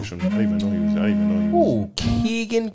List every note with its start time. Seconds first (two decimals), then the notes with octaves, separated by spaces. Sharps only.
0.20 F#3
0.30 G#3
2.01 A#3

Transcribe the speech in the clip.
biracial. I didn't even know he was. I didn't even know he was. ooh, Keegan.